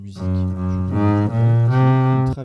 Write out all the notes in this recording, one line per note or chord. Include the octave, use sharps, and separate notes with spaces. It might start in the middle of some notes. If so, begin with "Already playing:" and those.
F#2
F#2
G#2
A#2
C3